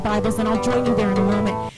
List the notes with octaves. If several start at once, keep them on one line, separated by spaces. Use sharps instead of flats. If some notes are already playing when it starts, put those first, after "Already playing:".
Already playing: D3 G3
G2
E2
B3
G3
B2
E2
B3
A2
E4
A3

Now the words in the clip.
bibles and i'll join you there in a moment.